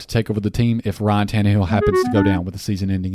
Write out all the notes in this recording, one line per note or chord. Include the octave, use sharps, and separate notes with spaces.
A3
G#4
F#4
B3
D4